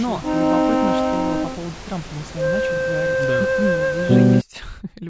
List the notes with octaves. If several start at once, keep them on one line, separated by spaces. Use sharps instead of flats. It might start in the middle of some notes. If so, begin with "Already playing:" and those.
C4 D#4
C5
B2 G3 B3